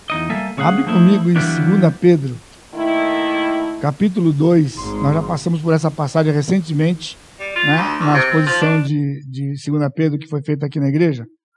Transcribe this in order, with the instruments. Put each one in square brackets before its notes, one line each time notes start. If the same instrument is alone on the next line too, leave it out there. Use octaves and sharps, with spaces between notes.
[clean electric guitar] E2 D#4 D#5
G3 A#3 A4 E5 G#5
D2 C#4 G#4 F5 F#5
F3 A3 D#4 E4
E3 F#3 G3 A#3 B3 D4
[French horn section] D#3 A3 A#3 E4
[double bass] G#1 G#2 [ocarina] C6
[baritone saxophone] G3
F4
D2
E2
C3
C4
F3
D4